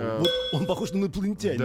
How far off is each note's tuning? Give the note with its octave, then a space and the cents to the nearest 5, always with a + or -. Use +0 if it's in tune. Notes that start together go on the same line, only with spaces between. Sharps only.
B4 +45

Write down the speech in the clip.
Э, вот он похож на инопланетянина.